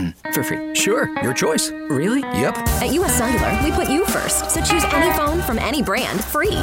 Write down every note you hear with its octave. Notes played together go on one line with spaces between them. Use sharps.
D#4
C#4
D#4
B3
A#3
G3
B3
D#4
G4
G#4
G4
E4
D#4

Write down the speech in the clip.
for free. Sure, your choice. Really? Yep. At US Cellular, we put you first. So choose any phone from any brand free.